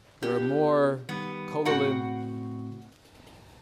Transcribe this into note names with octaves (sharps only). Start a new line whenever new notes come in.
B3 D4 F4 G4
D#3 G3 B3
A2 C#3 C4 F#4 F#5 G5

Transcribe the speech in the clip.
there are more kollelim.